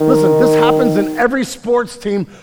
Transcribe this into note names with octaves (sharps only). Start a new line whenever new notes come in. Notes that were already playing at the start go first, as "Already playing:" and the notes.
Already playing: D#3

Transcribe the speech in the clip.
Listen, this happens in every sports team